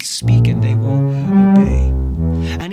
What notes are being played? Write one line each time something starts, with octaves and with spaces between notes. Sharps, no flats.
A#1
A2
C#3
G3
C2
E2